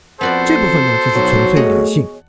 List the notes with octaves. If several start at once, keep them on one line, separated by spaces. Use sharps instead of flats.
F2 B3 F#4 A4 C5 D5
B1 F#3
A3 G#4 C#5 D#5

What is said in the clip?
这部分呢，就是纯粹理性，